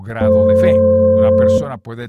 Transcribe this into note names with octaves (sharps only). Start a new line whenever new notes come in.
F#2 A3 C5